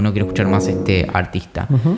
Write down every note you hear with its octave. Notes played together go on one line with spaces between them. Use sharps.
F#2
G1
F#2
G1
G1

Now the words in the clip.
no quiero escuchar más este artista.